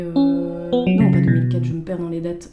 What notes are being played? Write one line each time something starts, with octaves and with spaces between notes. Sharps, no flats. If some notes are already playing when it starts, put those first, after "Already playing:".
C#4
B3
F#3
C#3
C#3
B2